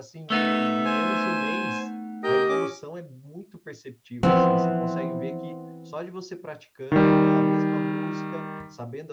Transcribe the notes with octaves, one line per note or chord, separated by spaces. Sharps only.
A3 B3 D#4 E5 E6
C5 G#5
G4 A#4 D#5 G5
C#4 D6
E3 F3 B3 C4
D#3 G3